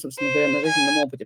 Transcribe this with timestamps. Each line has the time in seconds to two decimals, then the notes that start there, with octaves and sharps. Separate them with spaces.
0.19 C5
0.67 G#5